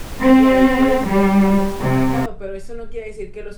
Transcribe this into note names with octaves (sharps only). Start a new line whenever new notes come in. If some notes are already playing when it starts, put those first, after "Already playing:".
C4
G3
C3